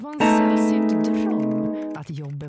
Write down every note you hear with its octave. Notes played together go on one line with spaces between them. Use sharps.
G#3 A3 B3 D#4 A5 A#5